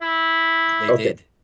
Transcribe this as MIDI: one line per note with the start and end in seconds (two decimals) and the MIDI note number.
0.02 1.00 64